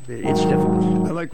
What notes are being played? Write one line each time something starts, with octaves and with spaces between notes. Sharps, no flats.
G#2 D#3 F#3
G#2 D#3 F#3